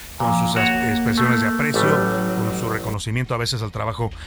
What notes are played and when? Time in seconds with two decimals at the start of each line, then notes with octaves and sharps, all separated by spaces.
0.20 A#2 F3
0.56 A#3 F#4 C#5
1.18 A3
1.74 A1 F#3 G3 A3